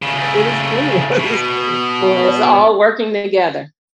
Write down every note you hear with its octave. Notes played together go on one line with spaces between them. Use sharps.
C#3 A3
B2